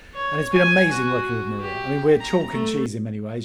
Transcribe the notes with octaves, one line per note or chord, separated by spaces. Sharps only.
C#5
G#5
F#4
G4
A#5
A3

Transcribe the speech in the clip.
And it's been amazing working with Maria. I mean, we're chalk and cheese in many ways.